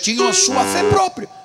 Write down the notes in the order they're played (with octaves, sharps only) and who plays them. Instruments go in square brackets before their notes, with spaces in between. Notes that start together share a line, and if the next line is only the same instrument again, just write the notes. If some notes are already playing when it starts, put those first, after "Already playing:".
[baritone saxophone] F#4 [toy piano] G4
[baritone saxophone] G2
[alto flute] G#4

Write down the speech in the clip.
tinham a sua fé própria